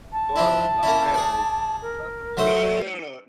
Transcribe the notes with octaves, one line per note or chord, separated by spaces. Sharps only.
A5
F3 D4 E4
A#3 C#4 E4
G#4 D5
A#4
F#3 A3 C5